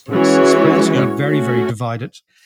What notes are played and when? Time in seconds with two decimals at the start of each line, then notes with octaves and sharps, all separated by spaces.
0.11 E3 G#3 C#4 F#4 C#5
1.24 A3 C#4 F#4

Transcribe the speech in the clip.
place. It's politically Yeah. very, very divided.